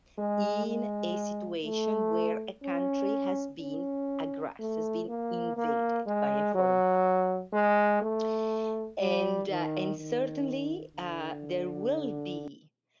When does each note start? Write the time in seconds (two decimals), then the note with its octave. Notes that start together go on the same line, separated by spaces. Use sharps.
0.18 G#3
0.67 G#3
1.65 A3
2.63 C#4
3.61 C#4
4.59 A3
5.09 A#3
5.57 A#3
6.07 G#3
6.55 F#3
7.53 G#3
8.02 A3
9.00 G3
9.49 D#3
9.99 D#3
10.96 D3